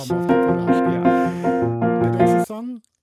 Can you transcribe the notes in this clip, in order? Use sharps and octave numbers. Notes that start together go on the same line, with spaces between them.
F3
C4 F4 A#4
F3
C4 F4 A#4
F3
C4 F4 A#4
F3
C4 F4 A#4
A#2
F3 A#3 F4
A#2
F3 A#3 F4